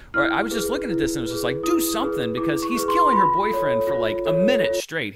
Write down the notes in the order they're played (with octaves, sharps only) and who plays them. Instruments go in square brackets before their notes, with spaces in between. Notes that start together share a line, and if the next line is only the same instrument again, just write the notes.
[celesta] E4 F6
G#4 B4
E4
G#4 B4
E4 D#6
G#4 B4
E4 D6
C#6
G#4 B4
C6
F4 B5
A4 C#5
F4
A4 C#5
F4